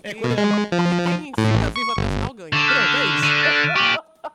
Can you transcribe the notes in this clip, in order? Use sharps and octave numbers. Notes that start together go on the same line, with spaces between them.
B2
G#3
F3
A2
A1
C#6
G1
D3 C#6 E7
F6 F#6 B6
D3 D#7
F#6 A6 D7
A#2 G4 C#6 D6 F#7